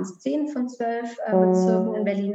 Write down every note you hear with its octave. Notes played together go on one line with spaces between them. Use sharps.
F#3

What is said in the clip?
es zehn von zwölf äh, Bezirken in Berlin